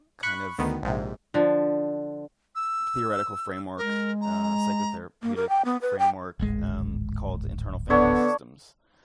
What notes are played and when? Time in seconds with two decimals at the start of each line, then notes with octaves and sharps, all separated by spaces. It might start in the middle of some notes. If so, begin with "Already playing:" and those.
0.23 B5 C#6 F#6
0.58 D2 D#3 B3
0.83 A#1 G#2 C3
1.34 D3 F3
2.55 E6
3.78 G#3 A#4
4.21 A#5
5.22 A#3
5.36 A#4
5.49 G5
5.65 B3
5.82 B4
5.99 G5
6.39 D1 G#1 G#3
7.90 D3 B3 D4 C#5 E5